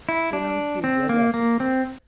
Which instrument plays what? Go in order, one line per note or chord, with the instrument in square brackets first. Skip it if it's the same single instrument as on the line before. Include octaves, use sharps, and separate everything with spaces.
[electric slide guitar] E4
D4
C4
A#3
A#3
C4